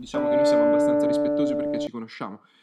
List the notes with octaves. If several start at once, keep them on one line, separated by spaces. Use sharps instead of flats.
D3 B5